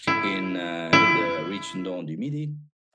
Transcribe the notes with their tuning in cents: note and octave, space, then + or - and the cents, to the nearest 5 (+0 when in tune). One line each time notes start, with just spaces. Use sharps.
E4 +20
E4 +25